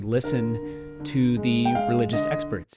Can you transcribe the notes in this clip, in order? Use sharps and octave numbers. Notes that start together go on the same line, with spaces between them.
D3 A#4
D3
D3
G#3
G5
G#3 F5
D3 D#5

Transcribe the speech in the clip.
listen to the religious experts.